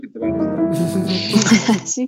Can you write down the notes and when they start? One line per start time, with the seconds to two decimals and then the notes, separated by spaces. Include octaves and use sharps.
0.22 F2 C#3 E3 G3 A#3 E4
0.40 D#4
0.58 E4
0.74 G#2 E3 G3 B3
1.28 C3 E3 A3